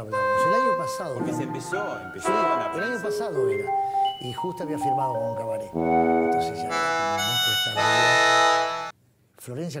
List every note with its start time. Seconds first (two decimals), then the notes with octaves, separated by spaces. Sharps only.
0.12 C5
1.19 D#3 F3
1.72 F#5 F6
2.25 E4 F#4 G#4 C5
2.78 G6
3.04 G#4
3.36 G4
3.52 C7
3.67 G5
3.94 G5
4.05 F#7
4.38 A#5
4.63 D4
4.81 G5
5.00 A#5
5.15 C#5
5.74 E2 F#5
6.69 E3
7.17 F#5
7.77 E3 A4 D#5